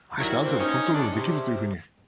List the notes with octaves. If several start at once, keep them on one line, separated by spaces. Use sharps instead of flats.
D#3 F#3 G3 E4
G2 A#2 D#3 A#3 C4
C#4 D#4
E2 D4
C3